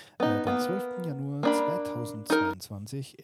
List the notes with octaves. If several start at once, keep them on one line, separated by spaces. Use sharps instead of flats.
B3 D#4
A#3 B3
A#3 D4 B5
D#4 A#4